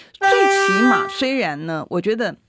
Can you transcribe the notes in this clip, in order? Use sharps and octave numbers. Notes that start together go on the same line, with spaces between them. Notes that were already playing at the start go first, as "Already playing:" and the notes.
G4